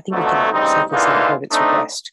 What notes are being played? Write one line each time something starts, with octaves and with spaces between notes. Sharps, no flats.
F2 B2 D3 F#3 A3
A1 C#3 G3 C4 D#4
A#2 D3 E3 G#3 D#4 F4
A3 C4 D4 D#4